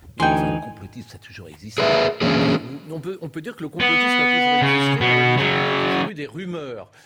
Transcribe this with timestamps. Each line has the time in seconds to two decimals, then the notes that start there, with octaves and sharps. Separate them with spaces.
0.20 D2 E3 D#4 G5 G#5 C6
1.78 G#4 A#4 B4 E5
2.21 E3 A#3 C#4 D4 G#4
3.80 B3
4.62 C#3
5.01 B2 B3
5.37 C#3 F#3